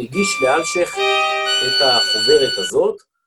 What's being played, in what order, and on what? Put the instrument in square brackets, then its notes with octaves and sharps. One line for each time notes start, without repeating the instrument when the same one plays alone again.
[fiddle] D6
G4 D#5
F#6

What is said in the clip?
הגיש לאלשיך את החוברת הזאת,